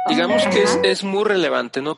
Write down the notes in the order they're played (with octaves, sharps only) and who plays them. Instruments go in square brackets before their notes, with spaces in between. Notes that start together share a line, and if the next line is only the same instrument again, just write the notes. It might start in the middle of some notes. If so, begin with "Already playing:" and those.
Already playing: [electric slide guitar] F#5
B3
G#2 D#5
C#5
F#3
B4
F#2